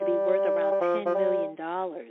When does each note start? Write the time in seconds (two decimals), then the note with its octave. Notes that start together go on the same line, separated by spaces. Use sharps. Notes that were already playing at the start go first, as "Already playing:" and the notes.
Already playing: G3
0.72 G3
0.81 F3
1.06 F3
1.15 G3